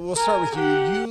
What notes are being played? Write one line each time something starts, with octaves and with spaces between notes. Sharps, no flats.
A#4 G#5
G4 F#5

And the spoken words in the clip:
we'll start with you. You